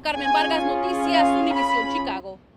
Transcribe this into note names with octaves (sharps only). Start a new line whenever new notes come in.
C#4 F4 G#4 G#5
F5
B5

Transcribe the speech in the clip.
Carmen Vargas Noticias Univisión Chicago.